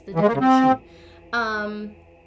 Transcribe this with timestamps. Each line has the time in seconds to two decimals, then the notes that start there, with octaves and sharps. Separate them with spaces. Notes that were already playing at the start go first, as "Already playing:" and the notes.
0.15 E3
0.21 G#3
0.28 A#3
0.34 C#3
0.41 C4